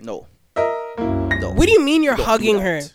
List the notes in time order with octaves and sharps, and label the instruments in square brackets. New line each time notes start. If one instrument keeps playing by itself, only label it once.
[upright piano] A#4 D#5 E5
[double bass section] C2 F#2 [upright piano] A#3 E4
[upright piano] A#6